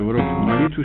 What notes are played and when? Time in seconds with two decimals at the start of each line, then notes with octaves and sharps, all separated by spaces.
0.18 F2 C#3 F#3
0.47 A#2 F3 A#3 D4